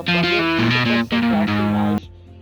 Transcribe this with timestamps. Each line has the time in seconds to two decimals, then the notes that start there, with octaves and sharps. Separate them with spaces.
0.08 F3
0.24 F3
0.39 E3
0.59 A#2
0.70 B2
0.85 A#2
1.12 A#2
1.22 A#2
1.33 G#2
1.48 G#2